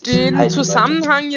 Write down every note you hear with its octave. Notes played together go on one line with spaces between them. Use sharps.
E3 F#3